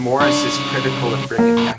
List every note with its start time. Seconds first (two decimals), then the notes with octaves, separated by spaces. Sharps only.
0.20 C2 C#3 D4
1.38 A#3
1.57 B1 F2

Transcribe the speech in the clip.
morris is critical of brigham young